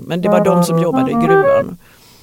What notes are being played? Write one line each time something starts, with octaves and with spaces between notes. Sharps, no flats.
G#3
F3
E3
C4
A#3
G4
C#5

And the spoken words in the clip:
Men det var de som jobbade i gruvan.